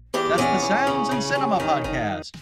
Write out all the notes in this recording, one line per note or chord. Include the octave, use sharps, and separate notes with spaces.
E2 G4
E2 C#4
E2
C#3
C#3
G2
D#3
D#3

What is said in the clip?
That's the Sounds and Cinema podcast.